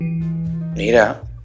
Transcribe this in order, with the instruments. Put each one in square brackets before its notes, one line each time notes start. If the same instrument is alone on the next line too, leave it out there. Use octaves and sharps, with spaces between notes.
[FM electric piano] E3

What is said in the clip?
Mira,